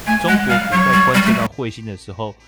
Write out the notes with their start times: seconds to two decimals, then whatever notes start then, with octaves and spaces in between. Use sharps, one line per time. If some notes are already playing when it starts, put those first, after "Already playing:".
0.07 A3 G#5
0.28 G#3 F#5
0.50 G3 F5
0.72 F#3 C#5
0.93 G3
1.15 G3
1.26 A3